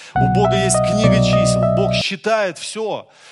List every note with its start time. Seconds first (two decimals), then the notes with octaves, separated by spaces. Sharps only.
0.15 C2 B2 F#3 F#5
0.45 E5
0.74 D#5
1.03 C2 B2 F#3 D5
1.33 D#5
1.63 E5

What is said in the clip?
У Бога есть книга чисел. Бог считает все